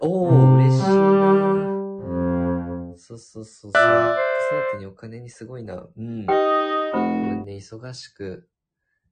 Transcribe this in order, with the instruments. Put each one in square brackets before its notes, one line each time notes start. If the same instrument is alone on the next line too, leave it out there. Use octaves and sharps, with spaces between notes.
[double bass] C3
G3
F2
[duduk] A#2 [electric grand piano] D5 E5 F#6
[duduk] C5
[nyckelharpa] D#4 D#5 [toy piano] G4 B4 G5
[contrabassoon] F1 [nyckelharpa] F#4 [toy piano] C5 B5